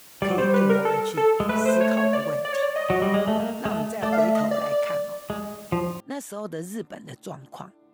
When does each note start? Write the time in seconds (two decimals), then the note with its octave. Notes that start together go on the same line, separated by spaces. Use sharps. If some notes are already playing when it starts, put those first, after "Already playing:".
0.22 G3 D5
0.30 F#3
0.38 G3 C5
0.54 B4
0.70 A#4
0.85 A4
1.17 A4
1.40 G#3
1.49 A3 B4
1.66 C5
1.81 C#5
1.97 C#5
2.13 D5
2.45 D5
2.53 C#5
2.62 D5
2.76 D#5
2.90 F#3
3.02 G3
3.14 G#3
3.28 A3
3.40 A#3
3.65 G#3
3.71 A3
4.03 A3 D5
4.13 F5
4.18 E5
4.35 D#5
4.51 D5
5.30 G#3
5.72 F3